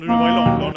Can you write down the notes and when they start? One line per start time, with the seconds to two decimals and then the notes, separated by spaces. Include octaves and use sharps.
0.08 F1 A#3
0.46 D#2 D#3 F#3